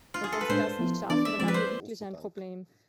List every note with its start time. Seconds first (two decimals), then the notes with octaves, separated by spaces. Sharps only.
0.14 F4
0.24 G#4
0.32 A4
0.41 B4
0.49 A2 G#3 D4 C5
0.79 F3 B3 E4
1.10 E3 B3 D4 D5
1.25 E5
1.39 F3 G#3 C4 D5
1.48 B4
1.54 C5